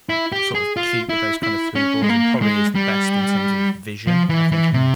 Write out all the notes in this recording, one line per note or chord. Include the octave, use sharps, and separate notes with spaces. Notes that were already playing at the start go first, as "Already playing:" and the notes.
E4
G4
G#4
F4
E4
E4
C#4
G#3
A#3
G#3
G3
F3
E3
E3
C3